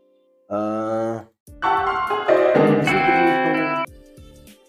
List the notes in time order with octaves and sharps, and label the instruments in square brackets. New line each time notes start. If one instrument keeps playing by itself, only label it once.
[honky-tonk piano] G4 F#5 A5 C#6 E6 F#6
C6 F6
G#4
E4 F#4 C5 D5 D#5
D3 D#3 G#3 B3 D4 G#4
[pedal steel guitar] C4 E4 F#4
E4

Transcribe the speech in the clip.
Uh, is it really shonen?